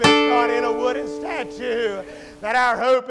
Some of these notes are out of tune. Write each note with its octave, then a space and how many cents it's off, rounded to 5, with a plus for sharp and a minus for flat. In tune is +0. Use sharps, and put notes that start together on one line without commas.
D4 +0 A4 +0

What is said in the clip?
is not in a wooden statue, that our hope